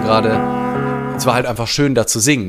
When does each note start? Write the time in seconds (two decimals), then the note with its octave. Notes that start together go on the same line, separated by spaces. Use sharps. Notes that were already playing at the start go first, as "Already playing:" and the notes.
Already playing: C#2 B3
0.33 C#2
0.75 C#3
1.14 C#3